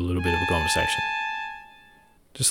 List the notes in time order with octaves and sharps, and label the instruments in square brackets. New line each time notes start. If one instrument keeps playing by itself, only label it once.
[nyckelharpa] G#5 A5